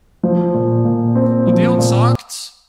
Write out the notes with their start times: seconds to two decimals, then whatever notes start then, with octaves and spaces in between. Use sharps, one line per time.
0.23 F3
0.54 A#2
0.84 A#2
1.15 C4
1.47 F3
1.78 A#2